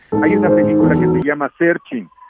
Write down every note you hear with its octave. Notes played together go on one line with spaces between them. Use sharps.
G#2 A4
G#3
D#3 C5
G#2
E2 A4
F#3